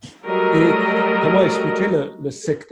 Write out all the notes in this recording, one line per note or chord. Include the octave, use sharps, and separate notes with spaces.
F#3 G3 A3 A4 A#4 D#5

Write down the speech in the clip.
Et comment expliquer le,